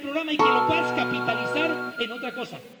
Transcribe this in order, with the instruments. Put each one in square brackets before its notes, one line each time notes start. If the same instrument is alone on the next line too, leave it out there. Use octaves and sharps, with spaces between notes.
[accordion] B2 [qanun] A4 [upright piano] A#5 C#6 [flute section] F6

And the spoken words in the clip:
programa y que lo puedas capitalizar en otra cosa,